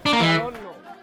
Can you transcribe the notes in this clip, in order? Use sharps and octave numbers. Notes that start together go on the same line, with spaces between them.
D4
A#3
E3